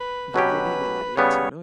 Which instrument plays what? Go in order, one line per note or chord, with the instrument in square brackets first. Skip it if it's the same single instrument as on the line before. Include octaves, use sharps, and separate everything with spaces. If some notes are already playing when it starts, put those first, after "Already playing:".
Already playing: [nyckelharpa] B4
[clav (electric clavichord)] B2 F#3 C#4 G4 [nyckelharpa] B4
[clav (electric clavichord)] C#3 G3 B3 [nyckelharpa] C#5